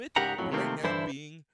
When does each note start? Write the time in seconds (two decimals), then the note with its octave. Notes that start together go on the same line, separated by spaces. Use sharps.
0.16 G#2 C#3 G4 A#4 F#5 A#5
0.39 F2 A2 F#3
0.52 C3 D#3 A3 A#3 C4
0.84 G2 D3 E3 E4 C5